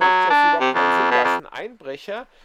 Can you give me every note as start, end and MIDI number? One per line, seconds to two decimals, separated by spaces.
0.01 0.26 54
0.30 0.54 62
0.61 0.69 48
0.75 1.07 41
1.11 1.21 47
1.24 1.35 41